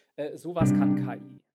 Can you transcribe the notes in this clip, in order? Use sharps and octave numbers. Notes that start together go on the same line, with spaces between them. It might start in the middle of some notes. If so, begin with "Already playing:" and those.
C3 G3 D4